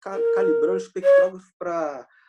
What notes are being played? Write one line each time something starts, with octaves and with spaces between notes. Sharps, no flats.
A#4
C#5